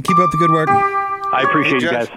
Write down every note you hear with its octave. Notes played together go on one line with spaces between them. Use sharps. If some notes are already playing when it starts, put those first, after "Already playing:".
D6
G4
C#5